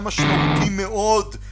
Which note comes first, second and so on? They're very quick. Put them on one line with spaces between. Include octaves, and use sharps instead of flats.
D3 G2 E2